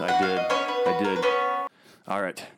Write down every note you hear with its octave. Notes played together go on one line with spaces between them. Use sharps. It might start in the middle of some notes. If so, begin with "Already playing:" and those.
Already playing: B4
F#5
F#4
F5
D#5
B3 C#4 C#5
B4
F#4 B4
A#4
B4
B3 C#4 C#5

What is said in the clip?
I did. I did. All right.